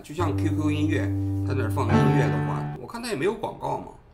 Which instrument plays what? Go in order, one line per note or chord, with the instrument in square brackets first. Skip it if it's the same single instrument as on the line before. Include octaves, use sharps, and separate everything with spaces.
[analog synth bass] G2
[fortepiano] D2 A3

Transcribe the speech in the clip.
就像 QQ 音乐，它那放音乐的话，我看它也没有广告嘛。